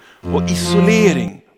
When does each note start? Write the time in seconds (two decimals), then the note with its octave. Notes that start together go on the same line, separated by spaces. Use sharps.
0.24 F2
0.62 F3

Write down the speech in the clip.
och isolering